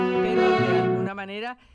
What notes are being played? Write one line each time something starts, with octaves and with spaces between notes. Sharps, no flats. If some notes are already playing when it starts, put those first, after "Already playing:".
Already playing: F#3 B3
F#3
A3 F#4
B2
F#3